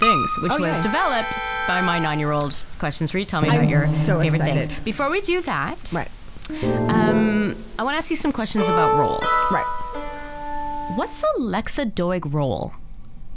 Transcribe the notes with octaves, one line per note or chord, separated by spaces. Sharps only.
D#6
A4 B4 G5
D3 D#3 C#4
D#4
A#2 A3 D4 G4 C5
A#2
D#3 F3 A3
A#3 G#4 B4
A4 D5 C#6
B4 D#5 E6
D4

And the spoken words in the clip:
things, which Oh, was yay. developed by my nine-year-old. Questions for you. Tell me about I'm your so favorite excited. things. Before we do that, Right. Um, I want to ask you some questions about roles. Right. What's a Lexa Doig role?